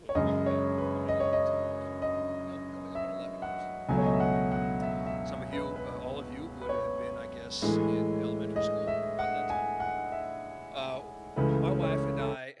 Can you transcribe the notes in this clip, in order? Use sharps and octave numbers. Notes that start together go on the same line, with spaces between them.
C#5
F#2 C#3 G#3 D#5
C#5
B4
D#5
C#5
D#5
D#5
E5
F#5
C#2 B2 F#3 A3 G#5
C#5
D#5
E5
F#5
F#5
E5
E5
B4
B4
B4
C#5
A2 E3 G#3
D#5
E5
F#5
G#5
F#5
E5
C#2 C#3 E3 A3 B4
C#5
A4